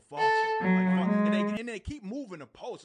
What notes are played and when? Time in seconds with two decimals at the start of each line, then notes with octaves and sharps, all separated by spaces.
0.17 A4
0.61 F#3
1.04 G#3